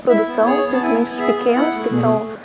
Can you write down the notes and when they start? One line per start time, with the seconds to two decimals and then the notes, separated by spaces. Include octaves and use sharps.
0.09 E4 E5
0.28 B3
0.46 G#4 C#5
0.64 B3
0.73 A5
0.83 E4 G#5
1.00 B3
1.18 G#4 E5
1.37 B3
1.55 E4 F#5
1.74 A3
1.92 G#4
2.10 A3